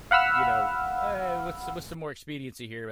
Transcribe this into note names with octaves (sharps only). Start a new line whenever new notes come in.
F5 F#5 B5 E6 F6